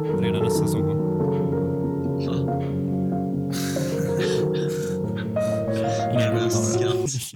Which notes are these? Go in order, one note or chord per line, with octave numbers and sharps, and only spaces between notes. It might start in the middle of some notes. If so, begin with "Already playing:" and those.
Already playing: D#3 A4
F#2 A#4
A#4
F#2
A4
D#3
D#3
F#2
C#3 A4
F2
A#4
F2
C#3
C#3
F2
C#3 F5
F#2
F#2
C#3 F5
C#3
F#2
D#3 C5
A#4
F#2
A#4
F#2 F#4
A4
D#3
D#3
F#2
A2 A#4
A2
D#5
A2
D#5
A2 C#5
A2 F5
F5
A2 D#5
A2 F4
A2 F4
A2 F#4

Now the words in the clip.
Redan nästa säsong va? Ja. Inga kommentarer. Skratt.